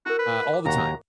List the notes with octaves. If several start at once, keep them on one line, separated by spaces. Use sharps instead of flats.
E4 F#4 A#4
B4
D6
D#2 F#4 A#5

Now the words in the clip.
uh, all the time.